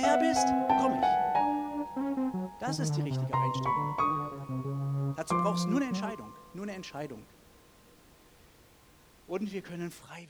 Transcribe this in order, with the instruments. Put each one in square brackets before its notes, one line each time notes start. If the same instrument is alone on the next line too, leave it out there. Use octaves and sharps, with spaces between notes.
[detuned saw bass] C4 [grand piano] E5 F#5
[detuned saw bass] B3
C4
[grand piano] F#5 G#5
G5 A5
F#5 G#5
[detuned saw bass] D4 [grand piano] G#5 A#5
[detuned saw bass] C4
C#4
C4
F#3
D#3
D#3
D3
C3
[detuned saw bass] C3 [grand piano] A#5 C6
[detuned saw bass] C3
[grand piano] B5 C#6
[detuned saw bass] D3
[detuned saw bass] D3 [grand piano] C#6 D#6
[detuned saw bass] D#3
D3
C#3
C3
C#3
[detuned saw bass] F3 [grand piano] C6 D6
[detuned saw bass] F#3
G3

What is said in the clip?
Herr bist, dann komme ich. Das ist die richtige Einstellung. Dazu brauchst du nur eine Entscheidung, nur eine Entscheidung. Und wir können frei